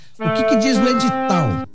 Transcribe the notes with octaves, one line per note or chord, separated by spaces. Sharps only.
A3
C4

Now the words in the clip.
O que, que diz no edital?